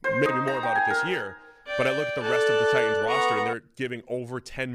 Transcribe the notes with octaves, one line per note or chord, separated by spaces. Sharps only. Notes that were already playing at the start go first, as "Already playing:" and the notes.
C5
D#4
A#5
G5
G#5
A#4
D5 G5
A4 D5 A5 F#6
B3 F#5 A#5 C#6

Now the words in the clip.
maybe more about it this year. But I look at the rest of the Titans roster, and they're giving over ten